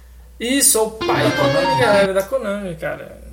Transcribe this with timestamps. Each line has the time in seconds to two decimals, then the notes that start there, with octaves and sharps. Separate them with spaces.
1.01 F4
1.15 D3
1.31 C5
1.44 C#5
1.65 A#5
1.81 C#4
1.93 G3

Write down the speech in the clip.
Isso, é o pai Da do Konami? Winning Eleven, da Konami, cara.